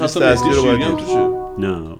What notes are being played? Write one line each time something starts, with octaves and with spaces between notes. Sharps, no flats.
F#4
B3
D#4
F#4